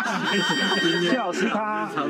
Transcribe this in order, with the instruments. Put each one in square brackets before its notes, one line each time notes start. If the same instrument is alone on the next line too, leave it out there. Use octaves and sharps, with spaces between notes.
[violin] G6 A#6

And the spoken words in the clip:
谢老师他